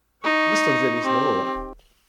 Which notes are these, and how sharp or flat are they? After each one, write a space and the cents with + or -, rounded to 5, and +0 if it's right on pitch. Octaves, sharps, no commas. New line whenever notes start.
D#4 +0 C#6 +0
C4 +20 G4 +0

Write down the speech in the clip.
Mas estou a dizer isto na boa.